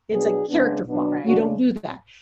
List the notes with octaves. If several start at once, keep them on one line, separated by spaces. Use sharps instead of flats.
B2 F#3 B3 D4 G#4
C#3 G#3 B3 D4
B2 F#3 B3 D4
C#3 G#3 D4 F#4